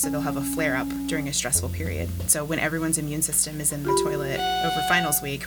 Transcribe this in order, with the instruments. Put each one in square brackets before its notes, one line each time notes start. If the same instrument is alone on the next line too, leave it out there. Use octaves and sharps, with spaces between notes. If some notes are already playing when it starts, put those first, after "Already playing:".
[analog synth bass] C#4
F2
[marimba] F4 G4 B5
[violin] F#5